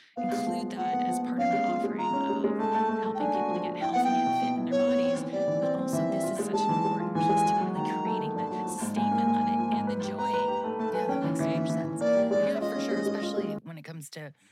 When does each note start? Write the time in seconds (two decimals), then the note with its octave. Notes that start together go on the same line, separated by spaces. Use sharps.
0.16 B3 F5
0.32 G#3
0.46 F3
0.62 F3
0.77 F3 F#5
0.93 B3
1.08 F3
1.23 B3
1.37 C#4 F5
1.53 G#3
1.68 F4
1.84 G#3
1.98 F4 A#5
2.13 C#4
2.30 G#3
2.44 G#3
2.59 A3 A5
2.75 A3
2.89 A3
3.05 A3
3.15 G5
3.20 D4 G#5
3.35 F#4
3.50 F3
3.65 F3
3.81 E4 G5
3.93 B3 F#5
4.04 G5
4.11 E4
4.26 B2
4.41 B3
4.56 E4
4.71 B3 C#5
4.88 B3
5.03 C4
5.17 E3
5.32 G3 D5
5.48 E3
5.63 C4
5.79 C4
5.93 E3 E5
6.09 G3
6.23 F4
6.39 G#3
6.53 G#3 A5
6.69 E3
6.85 G#3
7.00 F4
7.15 E3 G#5
7.29 G#3
7.45 F#3
7.60 F#3
7.75 D#3 A#5
7.91 F#3
8.06 A3
8.21 D#3
8.35 G2 A5
8.51 F#3
8.66 F3
8.82 G#2
8.96 G#2 G#5
9.12 A#3
9.27 G#2
9.42 A#3
9.58 F3
9.72 G#2
9.87 B4
10.03 G4
10.18 B4 A#5
10.34 B4
10.48 G4
10.64 A3
10.79 A3 A5
10.94 B4 G#5
11.09 C#4 G5
11.24 E3
11.40 E3 E5
11.55 E3
11.70 E3
11.84 E3
12.01 A#3 D5
12.15 G3
12.30 G#3 D5
12.46 C#4
12.54 E5
12.61 F4 D#5
12.76 C#4
12.91 G#3
13.06 G#3
13.22 F4
13.37 G#3